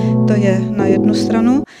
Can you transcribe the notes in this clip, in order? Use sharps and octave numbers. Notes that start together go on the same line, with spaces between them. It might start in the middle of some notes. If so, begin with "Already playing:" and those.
Already playing: B2 F#3 A3
A2 G#3 B3 F#4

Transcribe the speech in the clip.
to je na jednu stranu.